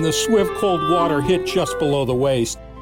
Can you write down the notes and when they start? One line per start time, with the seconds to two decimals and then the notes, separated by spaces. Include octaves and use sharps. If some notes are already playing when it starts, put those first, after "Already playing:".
Already playing: A4
0.48 G4
0.99 D4
1.24 F#4
1.43 F#4
1.50 G4
1.67 B4